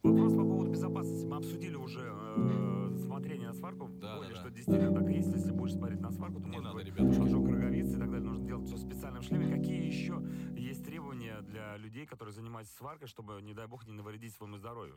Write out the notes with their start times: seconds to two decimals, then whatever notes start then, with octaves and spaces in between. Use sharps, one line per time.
0.04 A2 E3 A3 C4
2.36 C3 F#3 A3
4.68 F#2 E3 G3 D4
6.98 C2 B2 G3 C4 E4
9.31 D3 F#3 B3 D4